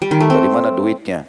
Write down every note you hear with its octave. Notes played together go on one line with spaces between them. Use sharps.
G3
D#3
A3
C4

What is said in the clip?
Dari mana duitnya?